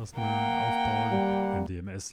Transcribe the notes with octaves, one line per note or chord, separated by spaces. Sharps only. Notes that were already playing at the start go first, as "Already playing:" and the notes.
A#3 F#5 G5
G3